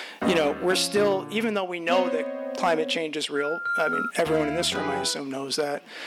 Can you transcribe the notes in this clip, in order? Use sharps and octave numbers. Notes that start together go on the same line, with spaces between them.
D#2 G3 C#4 B4 D#5
F3 C#4 F4 C#5
A#2 D3
B3 C4 C5 C#5 D#5
F6
F6
E6
D#2 E4 F5
F#2 F3 E4 G4 G#4 B4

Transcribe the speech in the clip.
you know, we're still even though we know that climate change is real. I mean, everyone in this room, I assume, knows that.